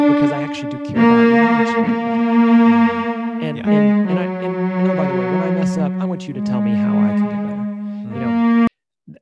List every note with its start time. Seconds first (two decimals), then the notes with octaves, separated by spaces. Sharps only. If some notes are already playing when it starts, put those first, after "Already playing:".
Already playing: D4
0.96 A#3
1.86 A#3
3.64 G#3
4.08 F#3
6.32 G#3
8.11 A#3